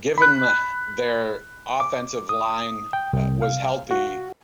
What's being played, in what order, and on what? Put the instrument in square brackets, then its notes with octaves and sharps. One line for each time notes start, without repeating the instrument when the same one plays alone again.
[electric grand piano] B5 F#6
[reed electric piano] D6
D#6
G5
C2
F5
F#4